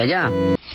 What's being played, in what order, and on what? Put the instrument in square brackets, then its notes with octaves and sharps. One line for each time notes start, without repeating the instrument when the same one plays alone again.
[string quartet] F#2 E3 B4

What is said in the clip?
allá.